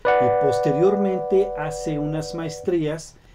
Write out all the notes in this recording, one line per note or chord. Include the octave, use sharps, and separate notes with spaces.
B4 D5 F#5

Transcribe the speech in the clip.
y posteriormente hace unas maestrías